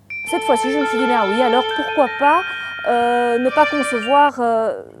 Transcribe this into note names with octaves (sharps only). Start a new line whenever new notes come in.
D7
A4 G7
G7
A6
F6
F6
F6
G7
G7
G6
D#7
A#6
D#7
F6
F6
F6
G7
G6
G6
D5 D7
A6
D7
F7